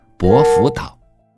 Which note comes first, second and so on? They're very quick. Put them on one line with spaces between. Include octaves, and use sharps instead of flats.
A#4 F#5 A5